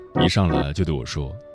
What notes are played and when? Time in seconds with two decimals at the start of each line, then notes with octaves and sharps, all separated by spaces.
0.15 C#3 F3 B3 D#4 F#4
0.49 C#3 F3 B3 D#4 F#4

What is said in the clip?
一上来就对我说